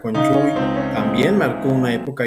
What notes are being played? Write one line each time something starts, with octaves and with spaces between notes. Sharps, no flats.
C#3 D#4
C#4
C#2 C4
C#4
G#3 C4
E3
F#3